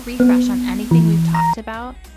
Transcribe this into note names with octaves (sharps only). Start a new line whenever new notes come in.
B3
E3
A#5